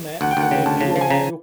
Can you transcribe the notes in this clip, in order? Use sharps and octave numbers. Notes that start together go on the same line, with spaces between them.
D2 F#5
G5
D2 F#5
C#3 G5
D2 A5
C#3
A5
F3
G#5
C#3 A#5